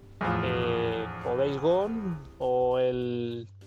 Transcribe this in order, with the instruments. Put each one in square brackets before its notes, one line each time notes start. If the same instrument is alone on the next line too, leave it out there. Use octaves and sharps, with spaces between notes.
[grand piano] E2 A2 F3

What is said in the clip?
eh, o Days Gone o el